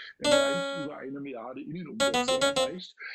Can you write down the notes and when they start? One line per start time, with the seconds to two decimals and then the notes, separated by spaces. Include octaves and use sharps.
0.25 D4
0.32 C#4
2.00 C#4
2.14 B3
2.28 C4
2.42 C#4
2.57 C4